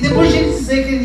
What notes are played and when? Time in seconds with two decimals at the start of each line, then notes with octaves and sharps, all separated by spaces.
0.11 B4
0.16 A4
0.20 F4